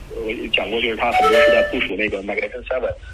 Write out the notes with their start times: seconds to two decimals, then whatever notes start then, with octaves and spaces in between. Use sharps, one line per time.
1.12 F#5
1.22 A4
1.32 D5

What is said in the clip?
我讲过，就是他很多是在部署那个 Magnificent Seven，